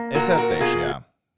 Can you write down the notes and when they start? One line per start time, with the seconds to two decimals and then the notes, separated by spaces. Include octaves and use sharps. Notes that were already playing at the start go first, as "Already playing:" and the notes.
Already playing: A#3
0.14 A#2 F#4 A#4
0.38 F#4 A#4
0.60 B2 F4 G#4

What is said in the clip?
Es arī teikšu, jā.